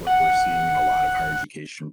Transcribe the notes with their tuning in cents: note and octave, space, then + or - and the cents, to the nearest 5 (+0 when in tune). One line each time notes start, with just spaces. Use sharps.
F#5 +0